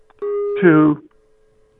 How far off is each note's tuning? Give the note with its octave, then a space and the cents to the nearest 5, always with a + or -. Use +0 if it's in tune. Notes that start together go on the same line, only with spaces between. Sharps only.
G#4 -30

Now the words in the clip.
to